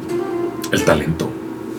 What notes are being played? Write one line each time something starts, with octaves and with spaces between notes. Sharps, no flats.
F4
G4
F4
A4